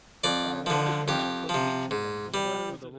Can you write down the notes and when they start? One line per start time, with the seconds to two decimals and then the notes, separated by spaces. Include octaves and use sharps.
0.24 F2 D5
0.66 D3 F3
1.08 F2 G4
1.49 F3
1.54 C3
1.91 G#2
2.34 G3